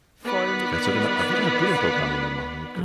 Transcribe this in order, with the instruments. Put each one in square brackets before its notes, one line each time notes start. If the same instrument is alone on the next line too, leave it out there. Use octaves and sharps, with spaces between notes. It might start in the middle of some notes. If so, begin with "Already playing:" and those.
[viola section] D#3 B3 B4 D5 F#5 B5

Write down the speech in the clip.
voll mit Vielleicht sollte man wirklich ein. Bühnenprogramm einmal machen mit dem.